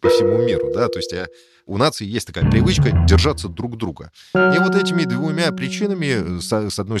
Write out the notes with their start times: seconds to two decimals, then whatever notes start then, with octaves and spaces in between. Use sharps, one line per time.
0.04 F4 A#4 B4
2.41 C2 G2 A3
2.77 C#2
2.95 E2
4.35 F#3 F6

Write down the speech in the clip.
по всему миру, да, то есть э, у нации есть такая привычка держаться друг друга. И вот этими двумя причинами, с одной